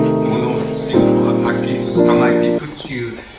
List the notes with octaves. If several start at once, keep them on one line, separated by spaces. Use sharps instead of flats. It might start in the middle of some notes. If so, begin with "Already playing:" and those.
Already playing: C3 D#3 A3 D#4
A#2 G3 C4 D#4
F3 A#3 D4